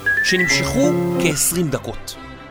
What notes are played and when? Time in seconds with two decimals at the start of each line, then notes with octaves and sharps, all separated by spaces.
0.06 G#6
0.17 A6
0.29 A#6
0.39 B6
0.49 C#3 C7
0.83 F3
1.16 C4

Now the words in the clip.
שנמשכו כ-20 דקות.